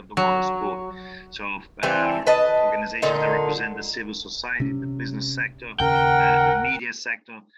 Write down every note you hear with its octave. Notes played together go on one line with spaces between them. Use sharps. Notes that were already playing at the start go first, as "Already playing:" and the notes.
F#3
E3 G3 C4 D4
B4 D#5 A5
A#2 D3 D#4
C3 C#4
D#2 C#3 A#4 F#5 G5